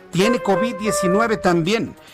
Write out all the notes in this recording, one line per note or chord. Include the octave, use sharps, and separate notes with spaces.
C5
C5
D5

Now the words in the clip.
Tiene COVID-19 también.